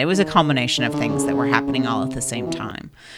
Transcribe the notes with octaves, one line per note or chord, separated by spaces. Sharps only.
D#3
D3
D3
C#3
C#3
C3
B2
E3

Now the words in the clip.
It was a combination of things that were happening all at the same time.